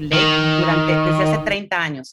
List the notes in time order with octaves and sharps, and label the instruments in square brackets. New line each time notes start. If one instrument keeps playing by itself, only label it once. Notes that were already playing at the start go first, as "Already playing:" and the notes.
[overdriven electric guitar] D#3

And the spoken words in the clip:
Lake durante, desde hace 30 años.